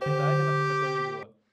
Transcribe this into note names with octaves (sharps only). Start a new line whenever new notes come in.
D3 G4 C5